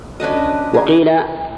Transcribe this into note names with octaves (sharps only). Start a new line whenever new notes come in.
C#4 D4 B4 D#5
G#4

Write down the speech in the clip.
وقيل